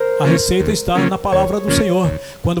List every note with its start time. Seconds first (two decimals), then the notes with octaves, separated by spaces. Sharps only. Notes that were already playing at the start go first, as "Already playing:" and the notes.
Already playing: A#4 C5
0.23 C#3 F3 A#3 C#4
0.60 D#2
0.95 C#3 F3 A#3 C#4
1.32 D#2 C#5
1.68 C#3 F3 A#3 C#4
2.04 D#2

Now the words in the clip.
a receita está na palavra do Senhor. Quando